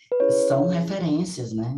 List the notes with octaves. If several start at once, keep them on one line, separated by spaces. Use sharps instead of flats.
B4
C#4 E4 G#4 C#5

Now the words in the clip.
são referências, né?